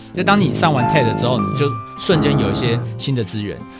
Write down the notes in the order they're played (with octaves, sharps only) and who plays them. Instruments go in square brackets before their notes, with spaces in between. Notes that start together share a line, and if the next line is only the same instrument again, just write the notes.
[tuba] G#1
[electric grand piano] F5 A5 E7
D6
[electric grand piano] G#1 A2 [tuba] C#2